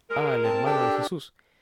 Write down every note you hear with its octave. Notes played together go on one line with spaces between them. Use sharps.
G#3 A#4
C4 A5
D4 G4 A4 G5